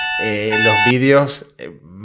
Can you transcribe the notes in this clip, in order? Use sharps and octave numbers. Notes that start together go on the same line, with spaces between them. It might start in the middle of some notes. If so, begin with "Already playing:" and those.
Already playing: F#5 A5
F#5 A5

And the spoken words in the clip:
eh, los vídeos eh,